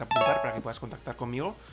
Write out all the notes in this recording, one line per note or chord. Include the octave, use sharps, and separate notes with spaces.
C#5 E5 G#5 A5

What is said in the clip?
apuntar, para que puedas contactar conmigo.